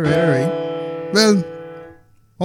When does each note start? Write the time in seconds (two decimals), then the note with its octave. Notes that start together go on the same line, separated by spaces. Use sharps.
0.04 D3 E3 E4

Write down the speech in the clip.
right, all right. Well, I